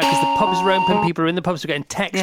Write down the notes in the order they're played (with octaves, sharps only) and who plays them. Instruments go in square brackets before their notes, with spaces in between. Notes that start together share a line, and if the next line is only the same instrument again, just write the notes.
[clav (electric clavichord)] C#4 [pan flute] A#5
[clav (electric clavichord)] F#4
G#3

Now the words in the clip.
Because the pubs are open, people are in the pubs, we're getting texts yes.